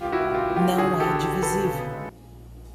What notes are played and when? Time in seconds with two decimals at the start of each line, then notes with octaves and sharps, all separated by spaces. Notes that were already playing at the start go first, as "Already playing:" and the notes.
Already playing: C#2 F4 G4
0.12 E4 F#4
0.20 C#2
0.34 F4 G4
0.50 C#2
0.56 F4 G4
0.77 D3 F#4 G#4
1.00 G4 A4
1.07 D3
1.35 D3
1.42 A4 B4
1.64 C#3
1.93 G#3